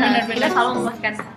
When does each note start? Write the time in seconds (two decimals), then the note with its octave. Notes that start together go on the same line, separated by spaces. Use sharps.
0.22 G5
0.36 B3
0.49 F#4
0.75 C#2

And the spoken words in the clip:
iya, kita selalu memposisikan